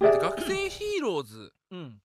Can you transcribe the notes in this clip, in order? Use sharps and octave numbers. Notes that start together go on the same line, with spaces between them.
G4 G#4 D5 E5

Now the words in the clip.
だって学生ヒーローズうん。